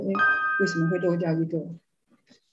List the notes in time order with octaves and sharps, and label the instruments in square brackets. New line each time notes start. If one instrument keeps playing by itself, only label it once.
[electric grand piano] D#6 G6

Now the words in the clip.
哎，为什么会漏掉一个？